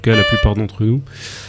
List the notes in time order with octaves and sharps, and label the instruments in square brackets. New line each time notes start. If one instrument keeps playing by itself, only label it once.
[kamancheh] D5